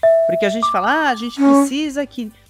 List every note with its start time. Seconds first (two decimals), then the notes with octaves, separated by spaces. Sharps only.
0.03 E5
0.63 D6
1.38 C#4